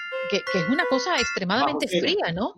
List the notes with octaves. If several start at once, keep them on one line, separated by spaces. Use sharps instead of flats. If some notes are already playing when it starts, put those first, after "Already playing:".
Already playing: F6 A6 C7 F7
C5
C5 C#6 F#6 B6
B4
F6 A6 C7 E7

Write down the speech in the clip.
eh, que, es una cosa extremadamente fría, ¿no?